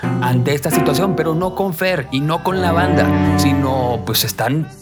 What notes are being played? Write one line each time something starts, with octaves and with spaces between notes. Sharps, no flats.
B2 F3 F#3 C4
A#3 C4 F4 F#4
F#2 D3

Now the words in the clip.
ante esta situación, pero no con Fer y no con la banda, sino pues están